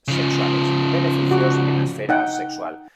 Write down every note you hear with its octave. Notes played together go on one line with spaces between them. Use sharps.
C#3 F3
F#4
D#4 F#5 G5